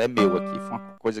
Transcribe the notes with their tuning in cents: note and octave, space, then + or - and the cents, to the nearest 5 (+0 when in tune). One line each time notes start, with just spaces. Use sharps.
G3 +0 D6 +0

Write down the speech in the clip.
é meu aqui, foi uma coisa